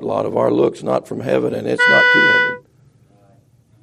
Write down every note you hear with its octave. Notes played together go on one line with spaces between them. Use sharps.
B4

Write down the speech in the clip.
a lot of our look's not from heaven, and it's not to heaven.